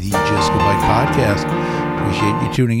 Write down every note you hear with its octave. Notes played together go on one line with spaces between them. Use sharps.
D#2 A#4 D5
D#2 A5 C6
F3 A5 C6
D3 G5 A#5
D#2
D#2
F3
D3
D#2
D#2 A5 C6